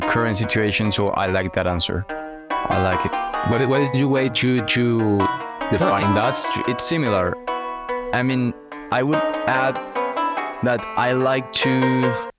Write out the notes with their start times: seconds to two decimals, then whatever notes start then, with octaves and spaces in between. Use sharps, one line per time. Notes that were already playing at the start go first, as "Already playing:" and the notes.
0.02 B2 D#4 F4
0.43 B2
0.85 F#3
1.26 F#3
1.68 G3
2.09 D#3
2.50 G3 E4 F#4
2.71 F4 G4
2.92 A#3 E4 F#4
3.13 F4 G4
3.34 D#3 F#4 G#4
3.75 B3
4.16 D#3
4.58 D#3
4.99 D#3
5.20 E4 F#4
5.40 A#3
5.61 C#4 D#4
5.81 D#3 C4 D4
6.02 D4 E4
6.23 F#3 D#4 F4
6.44 E4 F#4
6.64 B2
7.06 B3
7.47 B3 E4 F#4
7.89 B3
8.30 D3
8.72 D3
9.13 D3 C#4 D#4
9.34 C#4 D#4
9.54 G3 C4 D4
9.75 C4
9.95 C3 B3 C#4
10.16 D4 E4
10.37 C3 F#4 G#4
10.79 A3
11.20 C3
11.61 A#3 A#4 C5
11.82 A#4 C5
12.02 A#3 A#4 C5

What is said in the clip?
current situation so i like that answer. I like it. What, what is your way to to define that? it's, similar. I mean i would add that i like to